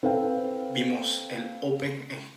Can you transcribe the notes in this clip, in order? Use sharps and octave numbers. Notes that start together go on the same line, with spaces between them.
C4 A4 B4 F5 G5